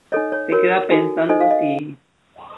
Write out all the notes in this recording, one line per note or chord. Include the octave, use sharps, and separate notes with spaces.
D#4 A4 C#5 D#5
C#5
F#4 A#4 C#5
D#4 F#4 A4
D#4 A4 C5 D#5
F5
D#5